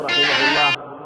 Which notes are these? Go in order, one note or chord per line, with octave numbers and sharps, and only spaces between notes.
F4
G4
C4
D4
D#4
F4